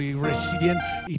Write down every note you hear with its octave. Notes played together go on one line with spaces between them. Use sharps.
F2 D#3 A#3 F5
F5
F5
G5